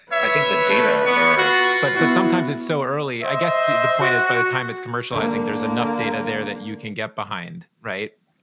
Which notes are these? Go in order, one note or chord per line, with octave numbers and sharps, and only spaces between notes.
B4 C#5 E5
A3
B3 C#6
F4 F#4
B3 E4 F#4
C5 D#5 E5
F#4
D3 A#3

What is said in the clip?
I think the data are. But but sometimes it's so early. I guess the point is by the time it's commercializing, there's enough data there that you can get behind, right?